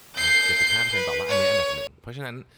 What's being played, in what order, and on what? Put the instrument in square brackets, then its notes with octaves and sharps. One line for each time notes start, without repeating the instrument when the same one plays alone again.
[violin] G6 C7
B4
C#5